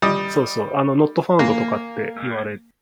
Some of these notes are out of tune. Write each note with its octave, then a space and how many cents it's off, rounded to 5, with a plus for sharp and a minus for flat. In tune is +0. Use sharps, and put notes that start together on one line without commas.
G3 +0 D#5 +20 D#6 +0
A#3 -5 G#5 +0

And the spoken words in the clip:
そうそう。あの、not found とかって言われ、